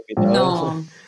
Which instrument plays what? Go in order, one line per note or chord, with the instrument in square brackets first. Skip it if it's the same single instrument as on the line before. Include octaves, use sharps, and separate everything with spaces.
[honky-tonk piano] A#1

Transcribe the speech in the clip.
No.